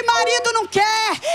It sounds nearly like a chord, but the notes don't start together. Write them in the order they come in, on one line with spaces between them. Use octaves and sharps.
C#6 F5 B4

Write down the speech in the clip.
marido não quer,